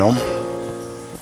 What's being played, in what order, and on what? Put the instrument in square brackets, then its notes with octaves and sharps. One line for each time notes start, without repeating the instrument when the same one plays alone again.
[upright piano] A#2 F3 A#3 C#4 G#4 C5